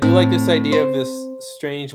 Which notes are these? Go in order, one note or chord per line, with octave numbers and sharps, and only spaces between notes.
A2 C4
C5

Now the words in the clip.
do like this idea of this strange